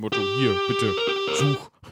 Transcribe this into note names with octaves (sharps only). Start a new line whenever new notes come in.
G4
A#4
G4
A#4
G4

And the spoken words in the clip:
Motto, hier, bitte, such.